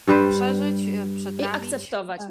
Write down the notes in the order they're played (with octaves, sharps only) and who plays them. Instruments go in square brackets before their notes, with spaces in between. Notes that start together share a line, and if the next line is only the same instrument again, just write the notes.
[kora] G2 G3 B4 C5